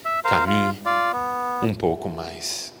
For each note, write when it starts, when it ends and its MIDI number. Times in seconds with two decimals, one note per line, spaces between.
0.05 0.20 76
0.25 0.44 70
0.25 0.44 72
0.25 0.44 77
0.47 0.70 65
0.86 1.12 65
0.86 1.12 74
1.13 1.64 59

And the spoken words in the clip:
Caminhe um pouco mais.